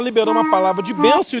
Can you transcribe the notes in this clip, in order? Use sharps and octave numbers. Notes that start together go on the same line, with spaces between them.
D#4
D4